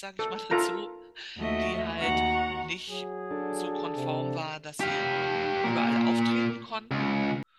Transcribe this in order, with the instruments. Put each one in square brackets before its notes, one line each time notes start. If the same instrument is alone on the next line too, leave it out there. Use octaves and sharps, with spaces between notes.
[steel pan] A4
F4 A4 A#4 A#5
[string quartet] D#2 F3 A3 F#4 D#5 E5
D#2 F#4 F#5 A#5 C#6
[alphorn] F#3 [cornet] G#4
[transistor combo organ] D4 A4
[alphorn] C3
[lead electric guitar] G4 F5
A#2 A#3
C#2